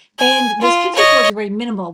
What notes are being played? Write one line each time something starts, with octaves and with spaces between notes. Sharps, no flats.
G#5
F4
C#5 D#5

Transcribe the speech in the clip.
And those QT boards are very minimal.